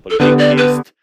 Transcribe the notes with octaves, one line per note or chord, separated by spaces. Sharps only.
A4
D3 B3 G4 B4
D5
B4